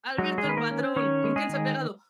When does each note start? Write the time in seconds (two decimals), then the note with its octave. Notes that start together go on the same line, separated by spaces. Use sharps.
0.18 F#3 G#3 F#4
0.38 G#3 G#4
0.44 D#3 B4
0.57 A#3 A#4
0.71 C#4
0.96 D#3 C#4 C#5
1.24 G#3
1.36 G#3 G#4
1.49 D#3